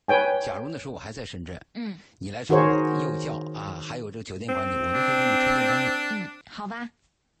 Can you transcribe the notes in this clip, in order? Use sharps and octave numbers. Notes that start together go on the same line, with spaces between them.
B4 C#5 G5 G#5
D#3 F#4 G#4 A#4 C5 C#5
C4
D4